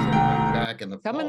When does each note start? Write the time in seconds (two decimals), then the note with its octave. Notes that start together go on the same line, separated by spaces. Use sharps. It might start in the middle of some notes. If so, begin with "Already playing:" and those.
Already playing: C2 C3 D#3 A3 A#5
0.13 G5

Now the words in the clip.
that are coming back in the coming fall.